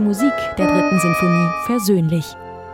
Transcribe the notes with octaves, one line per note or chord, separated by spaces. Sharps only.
E5
D4 D#5
D6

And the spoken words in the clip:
Musik der dritten Sinfonie versöhnlich